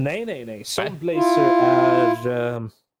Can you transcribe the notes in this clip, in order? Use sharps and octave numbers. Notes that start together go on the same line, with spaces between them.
E4 F4